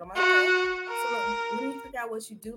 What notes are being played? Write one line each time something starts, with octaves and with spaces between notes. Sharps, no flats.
F#4
A#4